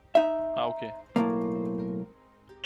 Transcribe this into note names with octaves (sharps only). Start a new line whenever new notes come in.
D#4 E5
B1 A2 C3 A#3